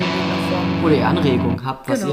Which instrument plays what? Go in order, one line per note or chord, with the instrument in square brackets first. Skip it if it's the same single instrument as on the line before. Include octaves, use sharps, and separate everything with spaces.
[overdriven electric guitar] F#2 E3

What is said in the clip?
in irgendeiner Form. Oder ihr Anregungen habt, was genau.